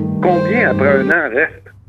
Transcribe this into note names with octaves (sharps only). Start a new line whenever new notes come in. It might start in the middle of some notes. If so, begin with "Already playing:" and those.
Already playing: G2 D#3 A3
C5
G2 D#3 A3 G4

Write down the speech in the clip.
combien après un an reste?